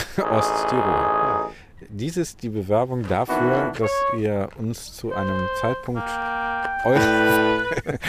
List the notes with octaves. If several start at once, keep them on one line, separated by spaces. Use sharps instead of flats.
A1 D#4 G#4
D#3 E3 B3 C4 D4 F#4
C#5
C5
A#3 G5
A2 B4 D5